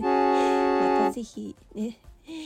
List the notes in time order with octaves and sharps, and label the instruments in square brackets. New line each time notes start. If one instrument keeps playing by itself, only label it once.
[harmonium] C#4 F#4 G#4 A5